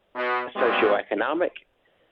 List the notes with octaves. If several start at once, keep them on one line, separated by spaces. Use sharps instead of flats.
B2
G2 G3 G#3 B3 C4 F#4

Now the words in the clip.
socioeconomic